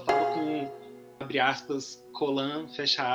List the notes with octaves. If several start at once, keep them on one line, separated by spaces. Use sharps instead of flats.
G#4 F5